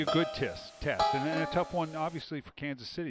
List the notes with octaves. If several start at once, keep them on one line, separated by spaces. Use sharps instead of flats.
D#5 E5 G5
G4 G#4 E5
C#4 D5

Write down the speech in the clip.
a good test test and, and a tough one, obviously for Kansas City.